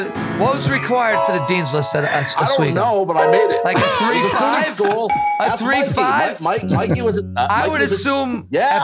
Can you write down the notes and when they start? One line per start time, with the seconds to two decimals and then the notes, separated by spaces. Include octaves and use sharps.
0.01 A#3 E4 G#4
0.15 C#2 F#2 A2 E3 F3
0.37 E4
0.51 C#3 F#3
0.72 D6 D#6 B6 C7 D7 D#7
1.10 C#5 E5 G#5 A#5 B5
3.18 A#4 C#5 F5 A#5 B5
5.10 G#5
6.62 F#2 F#3